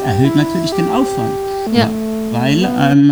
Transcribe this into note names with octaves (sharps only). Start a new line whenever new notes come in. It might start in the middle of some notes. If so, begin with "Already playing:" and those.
Already playing: G4
E4
G4
A3
B3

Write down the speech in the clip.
erhöht natürlich den Aufwand. Ja. Weil ähm,